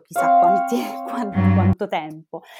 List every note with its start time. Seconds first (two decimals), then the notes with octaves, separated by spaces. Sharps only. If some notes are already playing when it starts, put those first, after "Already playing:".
0.16 C4 C#5 F5
1.32 G2 F#3